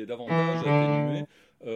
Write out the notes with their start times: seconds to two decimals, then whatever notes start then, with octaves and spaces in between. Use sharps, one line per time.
0.28 E3
0.65 D3